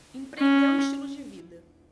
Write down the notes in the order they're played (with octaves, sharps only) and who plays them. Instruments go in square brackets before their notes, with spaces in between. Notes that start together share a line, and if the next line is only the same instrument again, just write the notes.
[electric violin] C#4